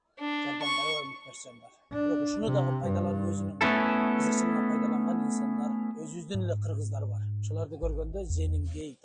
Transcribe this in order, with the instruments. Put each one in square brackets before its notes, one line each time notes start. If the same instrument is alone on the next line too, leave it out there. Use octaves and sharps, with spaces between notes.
[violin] D4
C#6
[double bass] D4
C3
G2
[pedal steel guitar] A3 B3 C#4 E4 A4
[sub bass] G#2
A1
E2